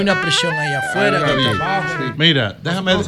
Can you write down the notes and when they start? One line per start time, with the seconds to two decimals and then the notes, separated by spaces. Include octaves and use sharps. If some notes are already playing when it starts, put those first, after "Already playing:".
0.09 F#4
0.23 G4
0.38 B4
0.52 A5
0.66 G5
0.87 F#5
0.95 G5
1.03 F#5
1.09 E5
1.24 D5
1.38 C5
1.53 A4
1.67 F#4
1.81 F#4
1.96 E4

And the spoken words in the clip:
una presión ahí afuera. Mira, déjame,